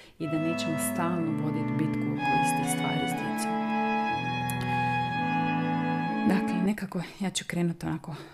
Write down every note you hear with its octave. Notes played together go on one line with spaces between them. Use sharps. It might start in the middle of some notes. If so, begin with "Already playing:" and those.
G#2 F#3 B3 E5
B2 A3 D4
C#3 E3 B3 G#5
F#5
D3 A3 E4 G#5
G#5
E2 B2 F#3
G#5
A2 E3 B3 D4
G#5
D3 A3 C#4 E4